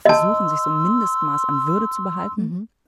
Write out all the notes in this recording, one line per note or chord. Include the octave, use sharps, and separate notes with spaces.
D#5 A5 C6 E6